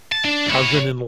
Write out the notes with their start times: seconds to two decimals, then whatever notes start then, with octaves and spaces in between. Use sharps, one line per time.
0.12 A5
0.25 D4
0.49 E4 C#5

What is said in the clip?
cousin-in-law.